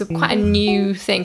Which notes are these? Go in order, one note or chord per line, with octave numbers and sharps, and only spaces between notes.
E3
B3
F2
F#4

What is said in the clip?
a, quite a new thing.